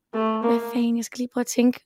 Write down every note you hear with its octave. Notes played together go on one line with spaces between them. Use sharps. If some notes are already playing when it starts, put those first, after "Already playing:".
A3
A#3